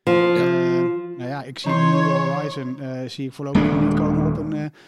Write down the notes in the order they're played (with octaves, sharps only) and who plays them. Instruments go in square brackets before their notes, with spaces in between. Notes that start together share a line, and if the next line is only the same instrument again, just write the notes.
[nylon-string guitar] F3
[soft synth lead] E3 [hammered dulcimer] D#4 C6 [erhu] C#5
[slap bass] D#1 G#3 A3 D4